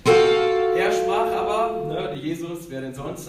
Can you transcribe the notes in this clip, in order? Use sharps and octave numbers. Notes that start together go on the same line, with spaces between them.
F4 F#4 A4 F5 G5